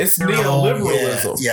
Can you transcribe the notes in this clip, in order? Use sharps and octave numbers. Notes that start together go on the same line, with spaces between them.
E3
D#3
C#3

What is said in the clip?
It's neoliberalism. Oh, yeah.